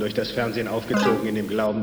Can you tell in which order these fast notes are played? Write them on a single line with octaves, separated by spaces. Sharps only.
G#3 B4 C5 C#4 G4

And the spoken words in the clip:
durch das Fernsehen aufgezogen in dem Glauben,